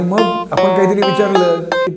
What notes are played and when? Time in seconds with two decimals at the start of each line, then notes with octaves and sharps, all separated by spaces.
0.18 F4
0.57 F#3
1.02 C4
1.35 G#4
1.72 C5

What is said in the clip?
मग आपण काहीतरी विचारलं की